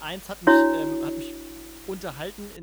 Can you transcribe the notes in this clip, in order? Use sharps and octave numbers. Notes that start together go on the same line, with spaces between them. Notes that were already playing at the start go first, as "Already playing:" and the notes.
D4 E4 F#4 C#5